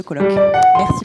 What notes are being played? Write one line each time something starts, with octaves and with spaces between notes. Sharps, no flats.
G3
D5
F#5
C6